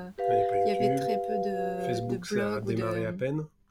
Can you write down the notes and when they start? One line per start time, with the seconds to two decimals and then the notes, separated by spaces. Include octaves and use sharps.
0.18 G4 B4 F5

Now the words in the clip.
il, y avait très peu de, Facebook, de blogs. Ça a démarré à peine.